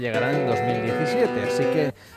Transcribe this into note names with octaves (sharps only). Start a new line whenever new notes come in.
C#3 B4
F#3 A3
C#3
F#3
A3
B2
G3 B3
B2
G3 B3
C3